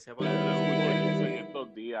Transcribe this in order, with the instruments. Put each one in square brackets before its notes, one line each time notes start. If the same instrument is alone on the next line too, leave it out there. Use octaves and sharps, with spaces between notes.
[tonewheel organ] D#3 G3 [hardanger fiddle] B3 E4